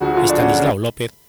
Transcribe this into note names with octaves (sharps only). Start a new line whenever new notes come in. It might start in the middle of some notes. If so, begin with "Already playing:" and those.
Already playing: D2 D3 F3 F#4 G#4
F4
D4
C#4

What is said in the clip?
Estanislao López,